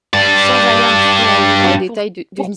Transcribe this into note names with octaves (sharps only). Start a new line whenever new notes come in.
G2 D5